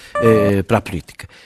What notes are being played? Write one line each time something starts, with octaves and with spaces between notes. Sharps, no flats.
E2 C3 F3 D5
D5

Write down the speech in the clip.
eh, para a política.